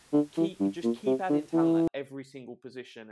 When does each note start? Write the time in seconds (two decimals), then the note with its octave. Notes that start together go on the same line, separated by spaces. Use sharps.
0.13 D3
0.37 E3
0.60 G2
0.84 A#2
1.07 C3
1.30 D3
1.53 E3